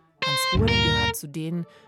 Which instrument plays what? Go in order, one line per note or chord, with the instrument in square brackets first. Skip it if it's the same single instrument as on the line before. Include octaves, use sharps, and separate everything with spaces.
[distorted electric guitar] C5
[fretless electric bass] D2 G2 A#2
[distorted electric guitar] A#4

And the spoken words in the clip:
Hans Ruhrdi gehört zu denen,